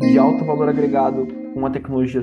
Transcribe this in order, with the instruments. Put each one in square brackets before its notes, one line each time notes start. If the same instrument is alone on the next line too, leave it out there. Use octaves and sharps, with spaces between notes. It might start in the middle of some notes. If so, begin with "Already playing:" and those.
[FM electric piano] A#3 C4 D#4 C5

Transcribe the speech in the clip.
de alto valor agregado, com uma tecnologia